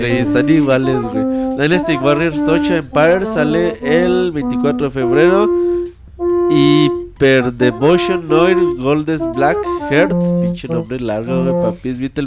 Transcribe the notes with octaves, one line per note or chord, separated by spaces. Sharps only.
C4
D4
F4
G#4
B3
C4
D4
E4
F4
E4
D4
C4
B3
A3
B3
A3
B3
B3
F4
F4
B3
D4
F4
G#4
F4
F4
E4
F4
G#4
F4
D4
D4
F3
E3
F3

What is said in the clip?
güey, están iguales, güey. Dynasty Warriors 8 Empire sale el 24 de febrero. Y Per Devotion Noir Goldes Black Heart, pinche nombre largo, güey, papi, es Vita el